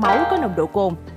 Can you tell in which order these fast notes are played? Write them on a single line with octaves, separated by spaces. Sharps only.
A#3 G4 G#3